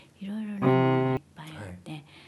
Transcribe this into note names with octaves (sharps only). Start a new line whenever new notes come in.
C3